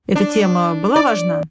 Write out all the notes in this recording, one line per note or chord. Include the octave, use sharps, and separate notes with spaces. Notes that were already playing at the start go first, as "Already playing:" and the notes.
D4
D5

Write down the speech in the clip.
Эта тема была важна?